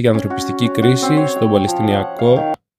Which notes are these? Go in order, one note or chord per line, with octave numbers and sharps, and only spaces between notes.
C#4
F#4
C#4
F#4
C4
C#5
G5
F3
F#5
F5
D#3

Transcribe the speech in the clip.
για ανθρωπιστική κρίση στον Παλαιστινιακό